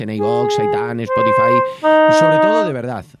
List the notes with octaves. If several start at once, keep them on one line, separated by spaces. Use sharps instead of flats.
G#4
C5
D#4